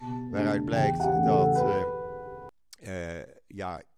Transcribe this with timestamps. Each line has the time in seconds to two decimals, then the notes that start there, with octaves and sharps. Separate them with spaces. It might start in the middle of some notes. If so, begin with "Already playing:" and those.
Already playing: B2 A5
0.30 A3 D4
0.71 E2 G5
1.00 F#5
1.13 C#3 E3 A3 C#4
1.28 A4
1.55 B4